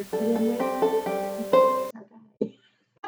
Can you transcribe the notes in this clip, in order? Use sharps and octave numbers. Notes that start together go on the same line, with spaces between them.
G3 A4
A4
C4 G4
A4
G3 G4
C4 C5